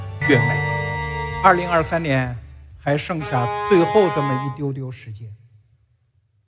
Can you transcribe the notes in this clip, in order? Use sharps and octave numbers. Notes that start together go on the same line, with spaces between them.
D3 A#3 A#5 B6
G#3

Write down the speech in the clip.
越美。二零二三年还剩下最后这么一丢丢时间，